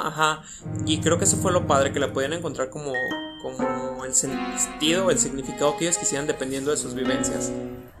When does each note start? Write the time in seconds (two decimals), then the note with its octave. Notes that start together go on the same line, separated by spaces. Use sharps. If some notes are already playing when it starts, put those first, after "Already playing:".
0.61 F#1 A2 D#3 F3
2.94 A#6
3.11 D#4 G7
3.59 B3 C4 A4 C5
4.26 G3 B3 C4 F4 F#4
4.83 C3 A#3 B3
5.44 G#4 D#5
6.66 B2
7.05 C4 C#4